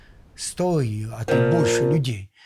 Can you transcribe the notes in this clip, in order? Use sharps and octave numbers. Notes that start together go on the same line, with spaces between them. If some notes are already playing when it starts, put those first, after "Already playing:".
A#2 F3 A#4